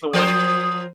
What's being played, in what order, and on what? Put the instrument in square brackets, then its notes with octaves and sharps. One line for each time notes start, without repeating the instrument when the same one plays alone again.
[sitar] F3 A#4 C5 [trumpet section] D#6